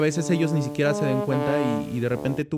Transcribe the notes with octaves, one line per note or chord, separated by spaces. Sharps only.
D3
G#3
D3
D2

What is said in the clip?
veces ellos ni siquiera se den cuenta y, y de repente tú